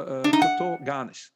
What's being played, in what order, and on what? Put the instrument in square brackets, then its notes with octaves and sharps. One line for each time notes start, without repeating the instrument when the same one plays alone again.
[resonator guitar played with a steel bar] D4
D#4
F#5